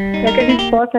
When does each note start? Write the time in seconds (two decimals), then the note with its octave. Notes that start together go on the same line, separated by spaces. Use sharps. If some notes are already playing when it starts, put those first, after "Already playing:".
Already playing: G3
0.14 D#4
0.27 A#4
0.40 A#3 D#4
0.49 E4
0.59 G4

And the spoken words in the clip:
para que a gente possa